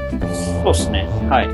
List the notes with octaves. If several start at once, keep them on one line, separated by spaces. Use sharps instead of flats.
F2
F2
E2
E2
A2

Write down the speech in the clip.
そうですね。はい。